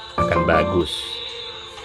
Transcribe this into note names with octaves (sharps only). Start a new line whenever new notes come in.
F3 D5 D6
C5 C6
G#2
D5 D6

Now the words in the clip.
akan bagus.